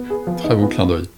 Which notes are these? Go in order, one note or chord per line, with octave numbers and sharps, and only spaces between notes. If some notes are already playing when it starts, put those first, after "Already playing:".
Already playing: B3
G#4
F3
D#4
B3